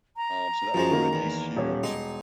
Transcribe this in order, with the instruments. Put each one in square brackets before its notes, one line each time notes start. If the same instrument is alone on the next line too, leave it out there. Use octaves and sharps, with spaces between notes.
[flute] A#5
[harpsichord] F#2 G#3 [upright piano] F3 C5
[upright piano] D#3 A#3
[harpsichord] E2
[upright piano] D#1 C#4
[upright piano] E1 [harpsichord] D#4 C6